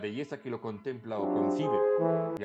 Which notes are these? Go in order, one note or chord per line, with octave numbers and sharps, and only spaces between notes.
F#3 C4 D4 E4 F4 G4
G#4 C5
E3 A3